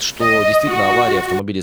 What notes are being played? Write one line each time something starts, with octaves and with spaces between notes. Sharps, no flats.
D#5
F#4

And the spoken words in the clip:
что действительно авария автомобиля